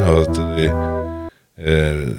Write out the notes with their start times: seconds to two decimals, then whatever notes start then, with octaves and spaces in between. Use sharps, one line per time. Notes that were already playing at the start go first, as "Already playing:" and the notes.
Already playing: G4 C#5
0.26 E2 E4
0.63 E2 G4 B4 D#5
1.01 E4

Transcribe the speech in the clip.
og at de eh,